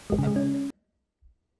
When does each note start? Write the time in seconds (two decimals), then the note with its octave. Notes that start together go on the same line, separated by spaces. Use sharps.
0.10 G#3
0.19 C#3
0.27 G#3
0.36 C#4